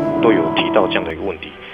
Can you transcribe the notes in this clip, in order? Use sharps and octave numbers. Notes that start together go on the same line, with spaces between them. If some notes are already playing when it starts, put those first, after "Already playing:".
Already playing: E1 D2 D3 D4 E4
E1
E4